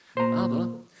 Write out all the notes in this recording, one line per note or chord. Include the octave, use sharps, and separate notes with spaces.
A#2 C5 A#5